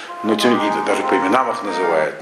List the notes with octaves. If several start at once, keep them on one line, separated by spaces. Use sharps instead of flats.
F4
G#3
G#3 G#4
D#4 G4
G#4
G#3
C4
F4 A#4
A#3
A#3
A#3
D#4 D#5
G3 F5